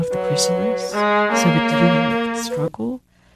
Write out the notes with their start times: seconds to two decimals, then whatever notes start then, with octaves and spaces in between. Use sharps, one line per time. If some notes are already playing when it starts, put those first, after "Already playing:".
Already playing: B4
0.12 F#3
0.91 G#3
1.31 A#3 C#5
1.71 C#5
2.10 A#4
2.50 B4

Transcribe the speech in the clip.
of the chrysalis so it didn't have to struggle.